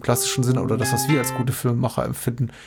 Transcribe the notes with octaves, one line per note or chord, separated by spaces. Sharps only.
G4
C3
G#4 G#5
A4 A#4 C5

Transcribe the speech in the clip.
klassischen Sinne oder das, was wir als gute Filmemacher empfinden,